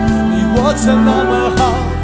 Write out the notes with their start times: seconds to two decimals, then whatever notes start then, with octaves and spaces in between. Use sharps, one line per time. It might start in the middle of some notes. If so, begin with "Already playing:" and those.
Already playing: A3
0.81 A3
1.14 F#4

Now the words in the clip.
你我曾那么好，